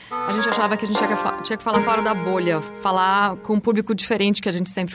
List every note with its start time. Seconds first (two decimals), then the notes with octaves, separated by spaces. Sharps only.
0.11 B3 A4
0.37 A#4 C#5
0.52 G#3 A#5
0.95 F3 D4 F4 G4
1.73 G#3 A#4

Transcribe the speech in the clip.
a gente achava que a gente tinha que, falar fora da bolha, falar com um público diferente que a gente sempre